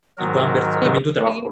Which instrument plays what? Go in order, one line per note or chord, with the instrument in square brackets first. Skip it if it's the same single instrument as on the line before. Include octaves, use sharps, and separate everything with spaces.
[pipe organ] G#2 D#3 F#3 F#4 A#4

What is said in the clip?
y puedan ver también tu trabajo.